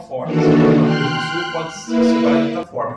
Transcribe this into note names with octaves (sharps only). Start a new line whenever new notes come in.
D#3 E3 A#3 D4 F#4 A4
G5 C6 F6 F#6
A#3 E4 B4